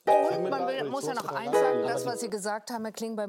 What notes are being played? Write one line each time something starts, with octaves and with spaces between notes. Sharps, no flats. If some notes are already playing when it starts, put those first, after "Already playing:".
G4 B4 D#5 G#5
E4 G#4 B4 D#5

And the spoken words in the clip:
Und man will, muss ja noch eins sagen, das, was Sie gesagt haben, Herr Klingbeil,